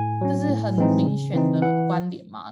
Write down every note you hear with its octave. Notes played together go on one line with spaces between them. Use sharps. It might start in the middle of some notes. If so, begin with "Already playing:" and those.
Already playing: A2 G#5
F#3 C#4
A2
E3 G#3 C4 D#4
C#3
E3 C4 D#4
E3 F#5